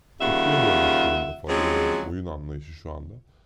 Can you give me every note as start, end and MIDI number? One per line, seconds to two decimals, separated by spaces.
0.20 1.39 39
0.20 1.39 49
0.20 1.39 55
0.20 1.39 65
0.20 1.39 76
0.20 1.39 78
1.49 2.06 53
1.49 2.06 54
1.49 2.06 56
1.49 2.06 60
1.49 2.06 61
1.49 2.06 68